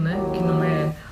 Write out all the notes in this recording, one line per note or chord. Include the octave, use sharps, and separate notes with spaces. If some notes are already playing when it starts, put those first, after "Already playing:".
D#2 F#3 E4 G4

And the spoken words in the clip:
né? Que não é